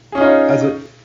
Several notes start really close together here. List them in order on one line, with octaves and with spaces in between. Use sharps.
G#4 C#4 F4 D#4 C#5